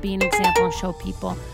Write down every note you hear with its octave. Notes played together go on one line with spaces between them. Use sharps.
C5
G#4
A5
A#4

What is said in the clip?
Be an example and show people